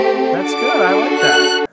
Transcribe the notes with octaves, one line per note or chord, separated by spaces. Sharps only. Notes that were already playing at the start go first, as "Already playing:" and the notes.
Already playing: A3 C4 G4
D4 F#4 A4 D6
F#6